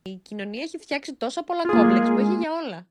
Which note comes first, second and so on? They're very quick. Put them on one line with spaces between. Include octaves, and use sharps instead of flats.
F4 G#4 A#3 G#3